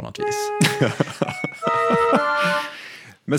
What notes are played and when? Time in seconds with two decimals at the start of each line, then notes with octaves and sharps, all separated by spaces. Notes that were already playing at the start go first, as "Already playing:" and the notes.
0.17 G#4
1.23 F#5
1.62 A#4 E5 D#6 E6
2.14 D4 C6 F6 F#6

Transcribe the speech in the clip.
något vis. Men